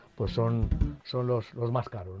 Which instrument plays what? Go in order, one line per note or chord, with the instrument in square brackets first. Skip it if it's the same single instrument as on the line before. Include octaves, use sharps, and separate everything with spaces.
[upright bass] F3
E3
D#3
D3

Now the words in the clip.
pues son, son los, los más caros.